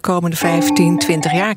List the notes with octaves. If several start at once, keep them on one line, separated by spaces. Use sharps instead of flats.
D4 G4 C5 G5
A5
E5
G5
F#5